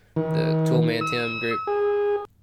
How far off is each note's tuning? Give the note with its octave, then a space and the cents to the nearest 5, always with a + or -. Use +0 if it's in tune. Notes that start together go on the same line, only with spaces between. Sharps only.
D#3 +40
E6 -35
G#4 -20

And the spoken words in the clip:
the Toolman Tim group,